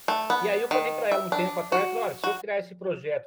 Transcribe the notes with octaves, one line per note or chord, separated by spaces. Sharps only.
A3
B3
D#3
E5
D4
F#4
F#4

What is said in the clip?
E aí eu falei para ela um tempo atrás, olha, se eu criar esse projeto,